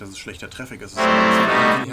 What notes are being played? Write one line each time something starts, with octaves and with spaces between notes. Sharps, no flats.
F#3 G3 A3 C4 E4
B2 G3 A3 B3 D#4